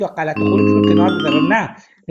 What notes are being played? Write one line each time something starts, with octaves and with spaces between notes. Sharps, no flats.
G#2 C4
C#4
C4
C#4
D#4
F4
D#4
C4
C#4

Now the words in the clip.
یا غلط خودشون رو کنار بذارن. نه.